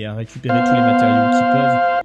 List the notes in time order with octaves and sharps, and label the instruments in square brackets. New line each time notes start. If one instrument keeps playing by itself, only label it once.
[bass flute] B3 [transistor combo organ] C5 F5